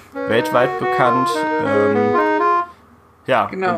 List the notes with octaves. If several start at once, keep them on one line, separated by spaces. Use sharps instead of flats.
C#4 B4
D#4
F#4 B4
A#4
F#4 B4
F4 A#4
A#4
D#4
A#4
C#4
G#4
B3
F4
D#4
F4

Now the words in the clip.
weltweit bekannt. Ähm, Ja, genau.